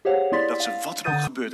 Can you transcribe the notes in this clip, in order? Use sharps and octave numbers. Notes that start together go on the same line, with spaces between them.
G4 G#4 C5 C#5 F5 F#5
B3 E4 D5 C6 A6 B6
F5
D3 F#5 D#6 G6 A6 D#7